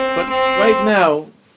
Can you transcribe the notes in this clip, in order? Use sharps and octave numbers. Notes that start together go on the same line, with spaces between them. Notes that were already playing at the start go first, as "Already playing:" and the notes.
Already playing: C4
C4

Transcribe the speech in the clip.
but right now,